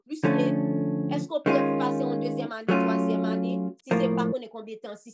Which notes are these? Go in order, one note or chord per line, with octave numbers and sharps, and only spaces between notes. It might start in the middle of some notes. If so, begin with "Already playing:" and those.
D3 F3 A3 C#4
D#3 G#3 C#4 F4
F#3 A3 C#4 F4
A2 F3 A#3